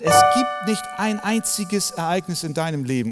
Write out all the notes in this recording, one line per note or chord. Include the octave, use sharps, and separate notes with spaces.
D5 F#5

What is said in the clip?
Es gibt nicht ein einziges Ereignis in deinem Leben.